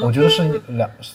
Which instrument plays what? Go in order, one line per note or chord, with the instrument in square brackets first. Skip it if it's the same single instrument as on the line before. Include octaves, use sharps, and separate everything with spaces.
[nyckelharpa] A4